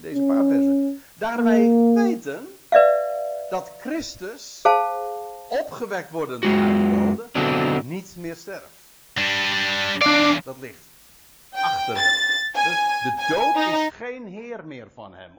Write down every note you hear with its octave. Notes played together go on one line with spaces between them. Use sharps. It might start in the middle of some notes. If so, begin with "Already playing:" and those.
C#4
A#3
B4 D5 E5 F5
G#4 C5 F5 A5
F#2 G#3 F#4
B2 D3 F#3 C4 D4
G3 D4
E2 D4 D5 F5
G5
A6
G#5
G#5
D#4